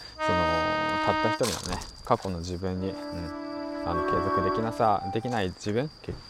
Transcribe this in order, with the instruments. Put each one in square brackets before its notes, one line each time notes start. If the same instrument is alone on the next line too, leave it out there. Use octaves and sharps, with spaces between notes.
[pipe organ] D#4
[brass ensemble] D4 E4
[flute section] F#4 C#6 G6
G5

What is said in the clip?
そのたった一人のね過去の自分に、うん、あの継続できなさできない自分継